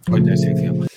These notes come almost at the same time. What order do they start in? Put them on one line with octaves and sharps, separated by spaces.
F3 A#2 C#3 A3